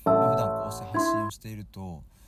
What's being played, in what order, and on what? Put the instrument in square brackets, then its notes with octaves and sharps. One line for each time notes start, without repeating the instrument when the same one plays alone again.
[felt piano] A1 [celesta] E5 A5 E6
[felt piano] E4 [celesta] C6 G#6